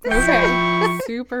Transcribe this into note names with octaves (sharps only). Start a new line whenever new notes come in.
F3 E4 G5 C#6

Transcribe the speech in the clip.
Okay. Super.